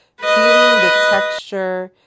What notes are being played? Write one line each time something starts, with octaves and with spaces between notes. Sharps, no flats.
B4 D#5